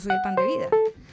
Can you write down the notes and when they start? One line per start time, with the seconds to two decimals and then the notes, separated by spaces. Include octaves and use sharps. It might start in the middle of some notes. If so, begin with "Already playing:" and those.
0.10 F#5
0.37 C5
0.72 A4